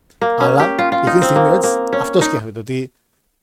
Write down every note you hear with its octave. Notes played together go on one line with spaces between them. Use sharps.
A#3
C#4
G4
F4
F4
D#4
C4
A#3
A#3
C#4
D#4